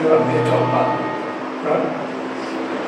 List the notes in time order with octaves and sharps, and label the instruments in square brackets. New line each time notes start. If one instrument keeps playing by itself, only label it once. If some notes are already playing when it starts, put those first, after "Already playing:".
[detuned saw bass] B2 [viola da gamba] D#4 [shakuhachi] A5